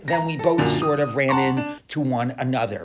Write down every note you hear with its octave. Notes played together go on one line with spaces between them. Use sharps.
A#5 A#6
A4
F#2 A#2 D3
D#6
F#5 A5 A#5 C6 C#6
D4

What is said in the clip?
then we both sort of ran into one another.